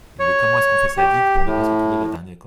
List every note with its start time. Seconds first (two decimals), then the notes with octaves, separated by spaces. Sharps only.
0.19 C#5
0.97 G4
1.46 A2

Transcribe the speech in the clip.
Il est comment est-ce qu'on fait ça vite pour ne pas se retrouver la dernière